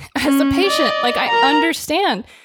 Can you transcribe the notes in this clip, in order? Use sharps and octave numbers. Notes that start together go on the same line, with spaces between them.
C#4
D5 D#5
A#4 A#5